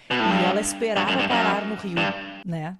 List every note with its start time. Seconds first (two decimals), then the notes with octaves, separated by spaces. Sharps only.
0.11 B2
0.20 A2
0.31 G2
0.96 G2
1.08 F#2
1.19 G2
1.30 F#2
1.97 G2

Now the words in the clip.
E ela esperava parar no Rio né?